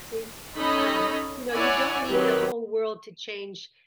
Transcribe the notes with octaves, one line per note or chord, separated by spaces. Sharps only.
C#4 D#4 A4 C#5 D#5 B5
E4 C#5 D5 F#5 G#5
D#3 F#3 C4 G4 B4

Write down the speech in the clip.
See? Um, you know you don't need the whole world to change